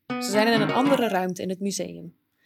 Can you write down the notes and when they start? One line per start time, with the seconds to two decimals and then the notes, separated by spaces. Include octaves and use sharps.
0.10 B3
0.33 C4 A4
0.53 D#3 C4 C#4
0.69 F#4 A#4 C#5 D#5
0.85 E3 F#3 A#3 C4 C#4
1.01 F5